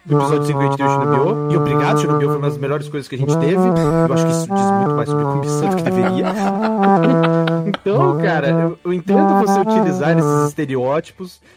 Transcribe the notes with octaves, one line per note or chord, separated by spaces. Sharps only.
D3
C#3
D3
C#3
C#3
D3
C#3
D3
C#3
D3
E3
F#3
E3
D3
E3
E3
G3
D3
D3
C#3
D3
G3
F#3
E3
F#3
A3
G3
A3
G3
E3
C#3
D3
E3
E3
G3
G3
A3
F#3
E3
D3